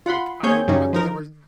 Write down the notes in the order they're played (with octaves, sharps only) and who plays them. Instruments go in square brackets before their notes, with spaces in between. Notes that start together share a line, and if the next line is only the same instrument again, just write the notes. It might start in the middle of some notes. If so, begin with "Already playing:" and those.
[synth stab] F4 F#5 B5 C6
A#3 C4 G#4 C#5 G6
F#2 C#3 F#3 G3 C#4 D#4
F3 D#4 A#4